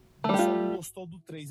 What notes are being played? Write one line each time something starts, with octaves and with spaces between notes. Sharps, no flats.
G3 A3 F4 G4